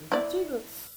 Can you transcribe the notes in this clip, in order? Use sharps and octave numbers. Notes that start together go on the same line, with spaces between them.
E4 D5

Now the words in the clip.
你看这个